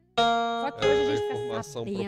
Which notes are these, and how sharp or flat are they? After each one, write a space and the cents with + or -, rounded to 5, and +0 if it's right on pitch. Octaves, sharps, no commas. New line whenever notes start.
A#3 -5
G#4 +0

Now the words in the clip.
Só que É, hoje a gente fica informação sabendo.